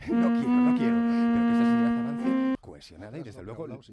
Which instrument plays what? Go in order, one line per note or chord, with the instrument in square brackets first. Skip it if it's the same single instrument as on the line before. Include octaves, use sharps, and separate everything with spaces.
[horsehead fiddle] A#3
B3
A#3
C4